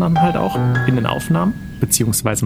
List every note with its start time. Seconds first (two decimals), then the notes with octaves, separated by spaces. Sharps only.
0.16 G5
0.55 B2
0.75 G#6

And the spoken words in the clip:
dann halt auch in den Aufnahmen, beziehungsweise